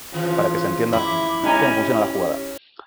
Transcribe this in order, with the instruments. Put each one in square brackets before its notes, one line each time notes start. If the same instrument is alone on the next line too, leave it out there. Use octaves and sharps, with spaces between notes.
[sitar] C#3 E3 F3 [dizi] F4
[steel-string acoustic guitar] E4 [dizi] D6
[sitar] C#4 [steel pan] D#4 G#5 [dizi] G4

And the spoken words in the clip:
para que se entienda cómo funciona la jugada.